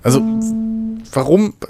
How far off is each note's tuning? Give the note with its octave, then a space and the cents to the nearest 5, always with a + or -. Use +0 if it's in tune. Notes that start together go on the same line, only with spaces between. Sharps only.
A3 +20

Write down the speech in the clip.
Also, warum?